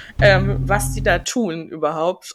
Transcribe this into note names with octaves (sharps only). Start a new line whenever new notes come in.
F#1 C3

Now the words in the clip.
ähm, was die da tun überhaupt.